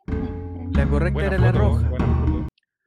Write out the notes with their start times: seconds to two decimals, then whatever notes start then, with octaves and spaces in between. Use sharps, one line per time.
0.08 F2 C#4
0.75 C#2
1.38 A#2
1.54 D#2 A2
1.99 D#2 B2
2.27 D#4